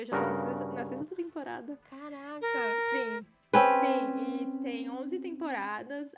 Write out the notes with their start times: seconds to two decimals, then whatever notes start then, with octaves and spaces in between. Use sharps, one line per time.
0.12 G2 C#3 F#4 A#4
2.41 A#4
3.53 C4 C#4 B4